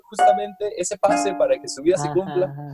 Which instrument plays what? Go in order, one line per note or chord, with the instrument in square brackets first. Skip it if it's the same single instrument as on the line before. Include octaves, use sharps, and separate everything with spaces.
[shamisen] F#5
[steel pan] D4 F5 G#5